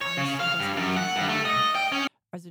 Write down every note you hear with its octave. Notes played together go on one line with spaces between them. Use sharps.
C#5
C#3
F5
G2
F#2
F#5
G2
A3
D#5
G5
C#4